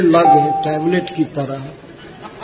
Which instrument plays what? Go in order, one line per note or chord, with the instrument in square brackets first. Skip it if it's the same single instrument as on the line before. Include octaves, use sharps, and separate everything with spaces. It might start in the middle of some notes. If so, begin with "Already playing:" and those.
[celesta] G5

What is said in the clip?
लगे टैबलेट की तरह।